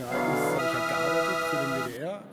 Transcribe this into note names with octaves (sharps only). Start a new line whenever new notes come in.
B2 D3 E3 F#3 B3 F5
E3 E5 D#6 F6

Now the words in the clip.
Ereignisses habe ich halt gearbeitet für den WDR